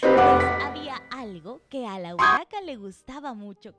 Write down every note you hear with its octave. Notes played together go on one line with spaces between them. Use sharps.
C4 D#4 G4 B4
F1 B4 F#5 D6
B6
C6 C#6 D#6 G6 G#6